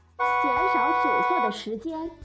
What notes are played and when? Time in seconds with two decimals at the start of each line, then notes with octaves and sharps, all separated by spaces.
0.19 B4 F#5 C#6